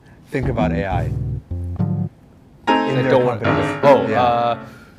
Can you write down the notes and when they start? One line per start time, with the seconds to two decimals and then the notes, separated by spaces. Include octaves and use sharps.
0.43 F1 A#1 C#3
0.58 D2 E3 B3
0.91 C2 G#2 B2 D3
1.51 F2
1.79 G#2 D3 F3 F#3
2.67 A3 C4 D#4 G#5 A#5
3.44 G#1 G#2 D3
3.83 C3 A3 C#4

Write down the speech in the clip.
think about AI in that their don't want- companies? okay. Oh, yeah. uh,